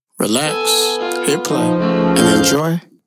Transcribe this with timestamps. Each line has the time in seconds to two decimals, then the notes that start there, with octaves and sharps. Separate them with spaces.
0.46 B3 A4 G#5
0.99 F4
1.48 F3 D#4
1.79 C#2 A3
2.17 F2 F5 G6